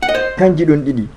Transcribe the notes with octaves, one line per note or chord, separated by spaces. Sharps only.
F#5
D#5
C5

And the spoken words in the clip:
kanji ɗon ɗiɗi.